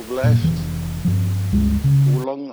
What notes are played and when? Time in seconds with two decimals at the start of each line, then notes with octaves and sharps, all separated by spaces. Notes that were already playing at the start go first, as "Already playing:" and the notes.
0.24 F#2 A#2
0.42 F1 E3
1.05 G2 F3
1.52 G1 C#2 G#3
1.84 C#3